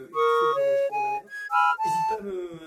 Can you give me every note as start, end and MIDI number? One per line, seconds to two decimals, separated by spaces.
0.14 0.54 70
0.14 0.54 85
0.14 0.54 87
0.55 0.89 73
0.91 1.16 80
1.28 1.45 92
1.51 1.71 80
1.51 1.71 83
1.51 1.71 88
1.51 1.71 89
1.79 2.13 81